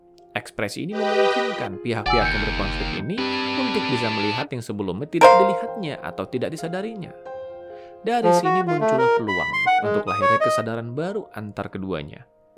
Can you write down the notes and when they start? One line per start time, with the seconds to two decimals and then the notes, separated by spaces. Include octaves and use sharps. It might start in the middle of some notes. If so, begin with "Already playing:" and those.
0.89 G4 B4 D#5 G5
2.06 F#1 D5 F#5 G#5 E6
2.22 D#2 G6 C#7
3.18 C4 D4 G4 B4
5.21 A#4 C5 F5
8.23 F3
8.44 F#4
8.67 F4
8.81 A3
8.98 A#4
9.28 B5
9.53 C6
9.67 F#5
9.83 G#3
10.07 D#6
10.21 C#5
10.41 D#5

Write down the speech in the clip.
Ekspresi ini memungkinkan pihak-pihak yang berkonflik ini untuk bisa melihat yang sebelumnya tidak dilihatnya atau tidak disadarinya. Dari sini muncullah peluang untuk lahirnya kesadaran baru antar keduanya,